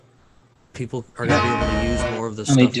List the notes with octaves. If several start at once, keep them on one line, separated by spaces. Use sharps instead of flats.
F#2 C#3 G#3 A#4
G1 C#2 D#5
A#2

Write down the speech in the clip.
people are going to be able to use more of this Let me stuff do